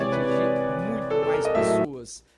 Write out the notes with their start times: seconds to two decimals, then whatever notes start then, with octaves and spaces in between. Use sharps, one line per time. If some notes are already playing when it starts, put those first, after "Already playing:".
Already playing: C3 E3 G#3 C#5 D5
0.12 B4
1.11 A4
1.23 A4
1.34 A#4
1.45 D#5
1.55 A2 F#3 A3 E5